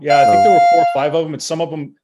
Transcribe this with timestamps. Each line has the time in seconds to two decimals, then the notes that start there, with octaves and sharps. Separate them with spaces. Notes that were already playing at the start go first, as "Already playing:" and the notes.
0.10 F5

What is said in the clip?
Yeah, so, I think there were four or five of them, and some of them